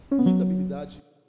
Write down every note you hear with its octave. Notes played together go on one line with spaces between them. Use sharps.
C#4
B3
F#3